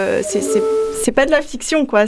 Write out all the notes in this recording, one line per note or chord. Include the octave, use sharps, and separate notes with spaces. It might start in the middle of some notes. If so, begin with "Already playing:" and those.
D#5
G4
C#4
A4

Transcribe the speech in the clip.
c'est c'est pas de la fiction quoi.